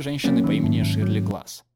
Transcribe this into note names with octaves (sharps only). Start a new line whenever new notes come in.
F#3 A#3 C#4
D#3
G#2
G#2
F#3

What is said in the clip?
женщины по имени Ширли Глаз.